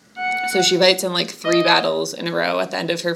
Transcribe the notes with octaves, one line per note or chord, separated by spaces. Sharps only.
F#5
D#5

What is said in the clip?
So she fights in like three battles in a row at the end of her